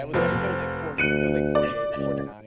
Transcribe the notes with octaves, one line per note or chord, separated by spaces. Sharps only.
F1 F3 B3
D2 F#6 C#7 D#7
D5
C#2